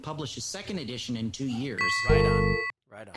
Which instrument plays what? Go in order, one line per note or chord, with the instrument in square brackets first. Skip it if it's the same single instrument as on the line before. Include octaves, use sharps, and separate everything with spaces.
[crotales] C#6 B6
[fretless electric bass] G1 [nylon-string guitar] F4 A4 A#4